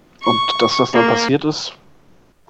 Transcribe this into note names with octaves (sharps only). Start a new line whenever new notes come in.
C#6
A#3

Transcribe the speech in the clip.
Und dass das dann passiert ist,